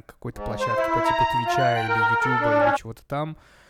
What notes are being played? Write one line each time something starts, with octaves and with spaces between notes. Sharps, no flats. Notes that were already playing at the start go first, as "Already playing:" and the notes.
G#2
C5
E4
A#5
F4
F#6
G5
A#4
A4
D4
C#4